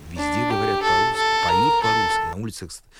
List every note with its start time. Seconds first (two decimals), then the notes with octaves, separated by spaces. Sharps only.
0.17 D4
0.50 G4
0.83 A4
1.16 A4
1.49 A#4
1.83 A4